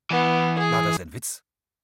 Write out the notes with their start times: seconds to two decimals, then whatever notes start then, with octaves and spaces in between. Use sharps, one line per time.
0.11 E3 B3
0.58 G#4